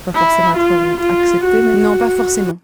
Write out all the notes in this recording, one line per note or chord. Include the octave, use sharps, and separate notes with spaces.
E4
F4
F4
F#4